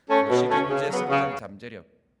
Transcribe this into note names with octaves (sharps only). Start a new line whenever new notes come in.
A3 C#4
B2
A3 C#4
C#3
F#3 B3
C#3